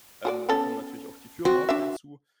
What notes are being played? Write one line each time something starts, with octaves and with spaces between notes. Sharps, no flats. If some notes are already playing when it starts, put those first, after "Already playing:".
F#4 G#4 D5
B3 C#4 A4
C4 F#4
D4 E5